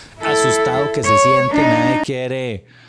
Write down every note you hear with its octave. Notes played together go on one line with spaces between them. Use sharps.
E4 A4
C#5
D4 D#4